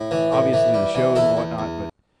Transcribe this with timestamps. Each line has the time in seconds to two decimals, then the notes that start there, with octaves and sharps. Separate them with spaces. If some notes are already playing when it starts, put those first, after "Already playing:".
Already playing: A2
0.11 E3
0.32 A2
0.53 E3
0.74 G3
0.95 E3
1.15 E2 E4 A4
1.37 E2
1.59 E2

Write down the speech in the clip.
obviously the shows and whatnot. But